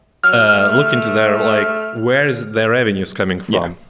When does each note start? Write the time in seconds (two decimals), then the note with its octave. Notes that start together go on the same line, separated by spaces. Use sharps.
0.24 F#3 F6
0.53 A3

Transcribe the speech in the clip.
uh, look into their like where is their revenues coming from Yeah.